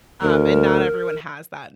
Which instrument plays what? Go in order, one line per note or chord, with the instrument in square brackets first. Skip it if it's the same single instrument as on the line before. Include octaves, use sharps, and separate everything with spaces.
[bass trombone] D2 [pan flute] A#4